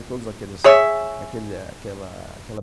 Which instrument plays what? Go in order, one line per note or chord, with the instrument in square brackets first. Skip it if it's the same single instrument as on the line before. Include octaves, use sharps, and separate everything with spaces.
[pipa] G#4 C#5 E5